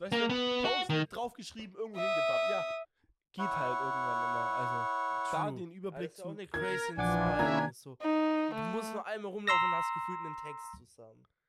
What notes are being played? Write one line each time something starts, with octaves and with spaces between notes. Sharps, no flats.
A#3
B3
F#4
D#3
E5 D#6
E4 C#5 F#5
A#4 G#6
A#1 E3 F3 D4 F#5 G#5 D6
D#3 A#3 C#4 E4 E5 A#5 G#6
D#4
A3
A#5 C6 E6 A#6